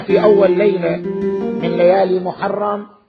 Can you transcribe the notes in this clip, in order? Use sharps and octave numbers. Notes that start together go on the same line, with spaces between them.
F3
G3
G3
A#3
A#3